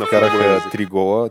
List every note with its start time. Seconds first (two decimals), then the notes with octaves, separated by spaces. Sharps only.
0.03 A4
0.12 D#5
0.22 G#4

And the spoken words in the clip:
вкараха три гола,